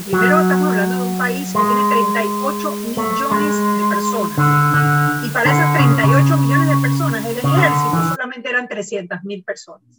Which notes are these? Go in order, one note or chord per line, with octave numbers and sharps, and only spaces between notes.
F#3
G#3
A3
G#3
D3
D3
D3
C#3
C#3
C#3
D3
E3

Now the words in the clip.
Primero, estamos hablando de un país que tiene 38 millones de personas y para esas 38 millones de personas, el ejército solamente eran 300 mil personas.